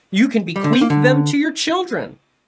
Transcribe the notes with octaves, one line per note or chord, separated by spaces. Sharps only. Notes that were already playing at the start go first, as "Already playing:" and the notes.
G3
D3
C4
A#3
D3